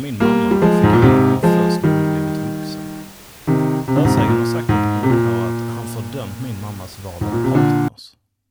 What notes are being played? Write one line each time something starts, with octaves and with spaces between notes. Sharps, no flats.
G3 A#3
G3
F3 G#3
G#2
A#2
G#2 C3
F3 G#3
D#3 G3
C3 D#3
C3
D3
G#2 C3
G#2
A#2
G#2
C3
A#2
G#2
A#2
C3
A#2 D3